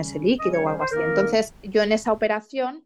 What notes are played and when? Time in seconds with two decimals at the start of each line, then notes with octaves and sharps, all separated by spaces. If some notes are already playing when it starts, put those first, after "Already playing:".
Already playing: C#3 G3 C#4
0.39 C#3 G3 C#4 D#5
0.52 C#5
0.65 C5
0.79 C5
0.91 F2 D#3 A#3 D#4 A#4